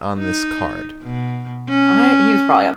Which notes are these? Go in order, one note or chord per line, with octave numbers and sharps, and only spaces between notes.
D#4
B2
C#4